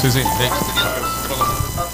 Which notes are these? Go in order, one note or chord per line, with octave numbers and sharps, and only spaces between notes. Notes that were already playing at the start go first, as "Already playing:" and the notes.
Already playing: G5
A5
C6
F6
E6
D6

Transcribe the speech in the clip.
Sí, sí.